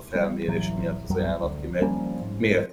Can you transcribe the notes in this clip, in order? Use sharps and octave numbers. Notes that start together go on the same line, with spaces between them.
G3
D1 A1 E3 F#3
A#1 F#2 F#3 G3
D2
F3 G3 A#3 C#4
G#2